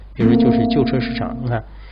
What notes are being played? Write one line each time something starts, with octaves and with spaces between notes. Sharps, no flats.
A3 A#3 C4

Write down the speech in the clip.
比如就是旧车市场，你看